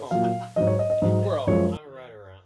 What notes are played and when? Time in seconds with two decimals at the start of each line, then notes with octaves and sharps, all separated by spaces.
0.11 A#2 F#3 F5
0.56 G#2 F#3 D#5
0.67 C#5
0.79 D#5
0.90 D#5
1.02 G#2 F#3 D#5
1.47 F#2 F3 G#3 C#5